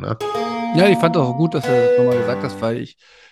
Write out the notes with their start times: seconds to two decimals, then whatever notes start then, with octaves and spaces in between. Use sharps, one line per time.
0.21 G#4
0.35 A#3
1.63 B3
2.11 G2